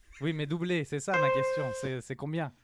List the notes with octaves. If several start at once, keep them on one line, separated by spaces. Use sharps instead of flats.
C5